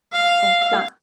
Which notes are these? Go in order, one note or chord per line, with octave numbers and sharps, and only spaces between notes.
F5